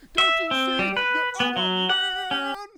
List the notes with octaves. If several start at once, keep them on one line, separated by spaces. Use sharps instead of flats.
E5
C4
G3
B4
B3
F#3
F#5
C#4